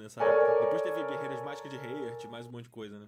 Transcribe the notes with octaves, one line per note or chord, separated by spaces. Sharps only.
A4 A#4 C#5 D5 G#5